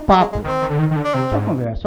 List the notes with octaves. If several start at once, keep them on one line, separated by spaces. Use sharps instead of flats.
G3
G#3
G#3
D#3 C4
D#3
D3
D#3
D#3
D3
D4
C3 C4
G#2